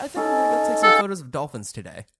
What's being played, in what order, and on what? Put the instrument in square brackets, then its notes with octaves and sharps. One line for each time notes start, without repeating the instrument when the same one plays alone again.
[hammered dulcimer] C#4 D#4 A4
[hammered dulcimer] G#4 F5 G5 [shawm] A4